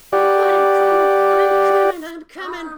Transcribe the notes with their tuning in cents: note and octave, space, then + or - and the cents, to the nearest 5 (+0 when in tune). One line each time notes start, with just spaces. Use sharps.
G4 +0 D5 +0 F#5 +0